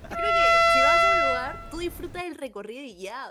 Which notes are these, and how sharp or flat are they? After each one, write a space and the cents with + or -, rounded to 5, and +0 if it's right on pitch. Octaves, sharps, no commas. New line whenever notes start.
E5 +35